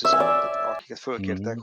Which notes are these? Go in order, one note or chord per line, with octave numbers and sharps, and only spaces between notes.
E5
G#5
D5